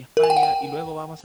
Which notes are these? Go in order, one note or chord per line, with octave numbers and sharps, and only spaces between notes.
A#4
G#5
G5
F#5
G5